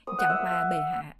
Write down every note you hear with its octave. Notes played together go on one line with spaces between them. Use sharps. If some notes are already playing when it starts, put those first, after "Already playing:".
D#6
F#5
E5